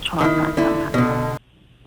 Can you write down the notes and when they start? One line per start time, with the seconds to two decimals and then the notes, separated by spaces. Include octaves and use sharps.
0.21 D#3 E4
0.57 D3 E4
0.94 B2 D3